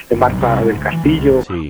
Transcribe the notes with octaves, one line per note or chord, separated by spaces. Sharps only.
G1
B1
C2
G#2
D2
E3
C#2
C#2
G#1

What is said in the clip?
Marta del Castillo, Sí.